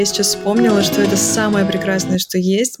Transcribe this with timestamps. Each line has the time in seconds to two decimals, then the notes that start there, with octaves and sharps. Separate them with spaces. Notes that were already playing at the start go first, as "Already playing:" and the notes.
Already playing: E3 G#4
0.09 F#3
0.33 F#3
0.56 E3 F#4
0.69 E4
0.81 E3 D#4
0.92 C#4
1.04 A2 E4
1.28 A2
1.53 E3
1.76 A2
2.00 C3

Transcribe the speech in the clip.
Я сейчас вспомнила, что это самое прекрасное, что есть.